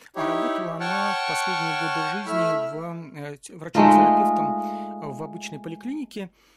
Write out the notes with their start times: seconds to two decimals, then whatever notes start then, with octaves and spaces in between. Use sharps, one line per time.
0.16 D#4 E4 G4 C#5
0.80 C#5 F#5 G5 A5 C#6 F6
2.26 A3 E4 E5 F6
3.75 G#3 A3 D#4 F4